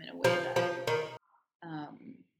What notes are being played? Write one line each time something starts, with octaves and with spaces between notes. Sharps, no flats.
F3
F3
D#3